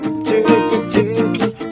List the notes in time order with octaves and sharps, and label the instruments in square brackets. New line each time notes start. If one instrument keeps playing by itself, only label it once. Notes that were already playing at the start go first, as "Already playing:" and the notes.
Already playing: [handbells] D#4
[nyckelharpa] D#4 [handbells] F4